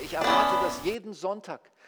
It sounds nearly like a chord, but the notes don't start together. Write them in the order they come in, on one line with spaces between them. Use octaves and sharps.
D4 B3 E3 C#4